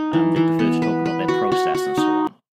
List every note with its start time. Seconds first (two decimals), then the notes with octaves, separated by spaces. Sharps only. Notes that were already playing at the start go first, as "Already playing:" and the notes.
Already playing: D#4
0.13 E3
0.36 E3
0.59 B3
0.82 B4
1.06 B4
1.28 F#4
1.52 F#4
1.75 F#4
1.97 D#4